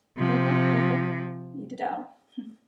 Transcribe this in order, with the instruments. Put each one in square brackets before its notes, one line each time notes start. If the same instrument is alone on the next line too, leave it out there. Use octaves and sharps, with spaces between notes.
[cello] C3 F3